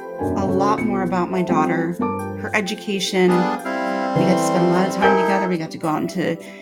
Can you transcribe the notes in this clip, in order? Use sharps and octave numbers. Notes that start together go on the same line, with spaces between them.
E1 F#2 D4 A#4 G#5
C#3 C#4 F#4 A4
B1 F4 C#7
C5 E5 A5
F3 G3 A3 C4
G2 A#4 A5 D6
G3 B3 D4 G#4 D5
G3 C4 E4 F5
E3 A3 C6
D#4 E4 A4 A#4 G#5 G6